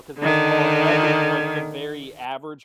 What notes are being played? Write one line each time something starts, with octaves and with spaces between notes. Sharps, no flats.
D3 D#3